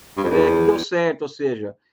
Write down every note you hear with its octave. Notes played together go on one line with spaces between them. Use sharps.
G2
F2
E2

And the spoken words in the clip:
é, que deu certo, ou seja,